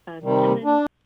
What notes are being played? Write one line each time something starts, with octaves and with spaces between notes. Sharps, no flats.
C3 D#3 G3
D4